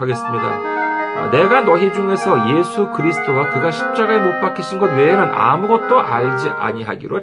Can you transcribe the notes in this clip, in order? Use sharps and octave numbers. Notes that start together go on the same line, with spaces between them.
A#3 G#5
A5
G#4 A5
G#5
D#4
F#5
F5
G#4
D#5
A#3 E5
D#5
G#4
F5
G#4
A#3
G#5
A#3 G5
A#3
A#3
G#4
F#5
G#4 F5
B4
A#3
B4
C4 B4
C4 D#5
C4
C4
G#4 G#5
G5
C4 F#5
F5
C4 E5
E5
G#4
D#5
B4
G#3 A#4
A4
G4
A#4
G#3